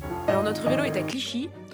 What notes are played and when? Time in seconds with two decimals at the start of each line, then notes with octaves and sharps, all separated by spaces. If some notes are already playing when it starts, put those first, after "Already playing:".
Already playing: F1 F2 C#4 C#5
0.10 F3
0.28 G#2 D#5
0.47 G#1
0.66 G#1 D#5
0.85 D#3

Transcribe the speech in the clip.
Alors notre vélo est à Clichy,